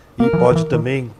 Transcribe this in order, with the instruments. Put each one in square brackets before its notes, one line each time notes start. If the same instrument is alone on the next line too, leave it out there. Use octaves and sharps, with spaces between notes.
[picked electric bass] A#3 [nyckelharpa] A#4
[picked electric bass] E3
F3
D#3
E3
D#3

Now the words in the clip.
E pode também